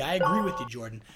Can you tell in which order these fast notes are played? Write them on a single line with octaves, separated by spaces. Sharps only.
C5 A5 C#6